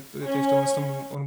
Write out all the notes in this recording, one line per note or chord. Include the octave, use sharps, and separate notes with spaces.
C#4